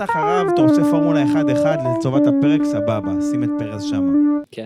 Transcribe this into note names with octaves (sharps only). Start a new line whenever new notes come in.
A#4
G#4
G4
F4
D#4
D4
D4
E4
E4
D4
C#4
D4
D4
D4
C#4
D4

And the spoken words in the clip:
אחריו, אתה רוצה פורמולה 1-1 לטובת הפרק, סבבה, שים את פרז שמה. כן.